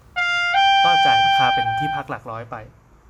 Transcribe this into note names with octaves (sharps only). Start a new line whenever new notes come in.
F5
G5
G5